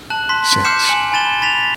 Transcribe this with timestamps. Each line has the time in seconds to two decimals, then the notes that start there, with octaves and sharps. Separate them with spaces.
0.10 A5 F#6 F#7
0.29 C6 B6
0.65 D6 F6 G6 C7 C#7 E7
0.85 G#5 C#7 F#7
1.12 G#5 B5 A6 E7 G7
1.41 B5 A6 B6 F7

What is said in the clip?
sins.